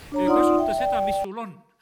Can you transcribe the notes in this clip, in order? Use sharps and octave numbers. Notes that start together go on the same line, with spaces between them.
D4 C#5 A#5
D#4 F4 D5 F#5 C6 D#6
E5 G5
D5 G5